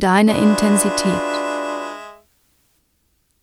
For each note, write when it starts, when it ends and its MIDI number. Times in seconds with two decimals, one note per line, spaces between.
0.28 2.18 56
0.28 2.00 62
0.28 1.93 65
0.28 1.93 66
0.28 1.93 71
0.28 2.18 76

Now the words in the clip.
deiner Intensität.